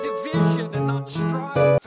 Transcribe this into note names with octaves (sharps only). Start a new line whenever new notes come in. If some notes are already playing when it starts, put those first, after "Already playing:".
Already playing: A4 C#5
E3 G#3
C#3
E3 G#3
C#3 B4 D5